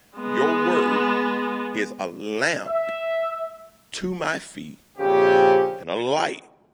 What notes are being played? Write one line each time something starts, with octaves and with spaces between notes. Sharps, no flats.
G#3 B3
E5
A#1 C#3 C4 G4